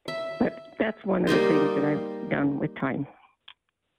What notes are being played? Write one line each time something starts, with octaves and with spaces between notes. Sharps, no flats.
E5
G3 A#3 D#4 C5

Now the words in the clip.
But that's one of the things that I've done with time.